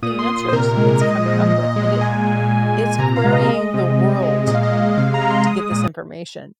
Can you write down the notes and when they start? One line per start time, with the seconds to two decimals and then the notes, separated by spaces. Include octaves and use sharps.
0.03 A#2 D#6
0.19 C6
0.28 A#2
0.49 C5
0.52 C3 A#4
0.77 G#3
1.01 A#2 D#5
1.26 F3
1.51 A#2
1.76 G#3
2.00 A#2 G#5
2.26 G#3
2.51 A#2
2.74 A#2
2.99 C3 A#5
3.16 F5
3.25 G#3
3.32 D#5
3.48 G#3
3.74 C3
3.99 G#3
4.22 G#3
4.47 A#2 D#5
4.55 F5
4.63 D#5
4.73 G#3
4.97 C3 F5
5.14 A#5
5.21 G#3
5.31 C6
5.46 G#3 D#6
5.72 A#2